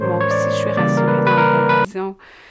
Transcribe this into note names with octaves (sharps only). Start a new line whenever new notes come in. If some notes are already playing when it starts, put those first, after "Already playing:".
Already playing: A2 E3 G#3 C#4 A#4 C5 C#5
C#5
D5
C#3 E3 G3 A#3 D5
A#4
B4
B4
A#4
B4